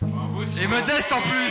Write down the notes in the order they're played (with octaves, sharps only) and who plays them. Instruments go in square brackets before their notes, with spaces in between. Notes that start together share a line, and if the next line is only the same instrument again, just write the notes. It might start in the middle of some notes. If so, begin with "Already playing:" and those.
[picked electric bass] G#2 D#3 G#3 A3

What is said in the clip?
Et modeste en plus.